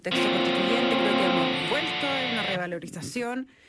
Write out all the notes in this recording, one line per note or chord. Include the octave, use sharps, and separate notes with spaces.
D3 F3 A#3 C4 C#4 F4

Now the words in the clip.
texto constituyente. Creo que hemos vuelto a una revalorización